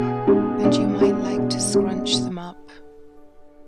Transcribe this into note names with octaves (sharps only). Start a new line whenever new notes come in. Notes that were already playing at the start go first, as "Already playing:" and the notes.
Already playing: B2 G#4
G#3 D#4
B2 D4
G#3
B2
G#3
B2